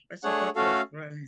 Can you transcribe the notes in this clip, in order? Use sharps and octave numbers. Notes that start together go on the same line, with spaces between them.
A3 D4 G#4 C#5 F#5
A3 C#4 F#4 A4 F5